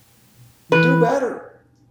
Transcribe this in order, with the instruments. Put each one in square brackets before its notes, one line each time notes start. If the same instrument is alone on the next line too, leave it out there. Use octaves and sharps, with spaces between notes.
[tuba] E3 [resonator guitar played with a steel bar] B4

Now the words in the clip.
do better,